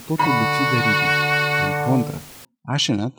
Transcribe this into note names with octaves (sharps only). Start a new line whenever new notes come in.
D3 F#4 B5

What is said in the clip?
totul lipsit de riduri. Din contră, Așenat